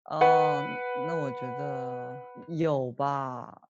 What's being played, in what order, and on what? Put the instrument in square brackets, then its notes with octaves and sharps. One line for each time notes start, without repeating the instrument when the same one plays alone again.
[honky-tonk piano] B4 F#5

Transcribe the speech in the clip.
哦，那我觉得有吧。